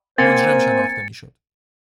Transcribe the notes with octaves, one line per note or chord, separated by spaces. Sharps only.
A#3 C4 C5 G#5 A6 C#7